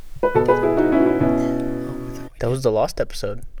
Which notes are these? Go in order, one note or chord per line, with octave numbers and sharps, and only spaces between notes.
B4
B2 F#4 A4
G#4 B4
E4 G#4
D#4 F#4
C#4 E4
F#4
C#4 E4
B2 C#4 E4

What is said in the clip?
We didn't. No. Oh, I thought we that was the last episode